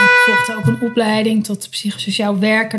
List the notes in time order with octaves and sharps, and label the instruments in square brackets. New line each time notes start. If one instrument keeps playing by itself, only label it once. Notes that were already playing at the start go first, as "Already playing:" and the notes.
Already playing: [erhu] B4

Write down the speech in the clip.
Ik volgde ook een opleiding tot psychosociaal werker.